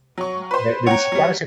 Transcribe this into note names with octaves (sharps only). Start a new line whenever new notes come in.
F#3 C#6
B4 C5
C#5 F#5 G5 A#5
F#3 G3